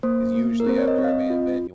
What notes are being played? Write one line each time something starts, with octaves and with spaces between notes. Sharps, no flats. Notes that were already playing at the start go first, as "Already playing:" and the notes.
A#3 C5
A#3
A#4
C4 C5
C#5
D#5
C4
F5
D#5
F4